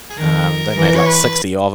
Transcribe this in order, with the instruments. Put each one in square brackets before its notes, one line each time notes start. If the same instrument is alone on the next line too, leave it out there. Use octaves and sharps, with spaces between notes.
[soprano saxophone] G#4
[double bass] D#3 [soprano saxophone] A#4
[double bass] E3
[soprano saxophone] C#5
B4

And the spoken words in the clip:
Um, they made like sixty of.